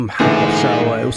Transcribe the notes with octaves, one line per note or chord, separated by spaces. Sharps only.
A2 D3 E3 D#4 G#4